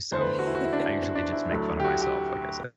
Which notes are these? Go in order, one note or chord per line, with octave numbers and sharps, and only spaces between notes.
E2 D3 A3 C5
B4
F#4
E4
F#4
E4
D4
D4
E4
D2 D3 F#3 A3
G4
F#4
G4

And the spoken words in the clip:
So I usually just make fun of myself, like I said.